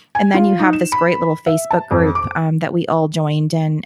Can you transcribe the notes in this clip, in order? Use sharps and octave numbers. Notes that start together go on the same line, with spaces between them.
G#5
F4
D#4
E7
B5
E5
A5
F2
D6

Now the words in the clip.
And then you have this great little Facebook group um, that we all joined and,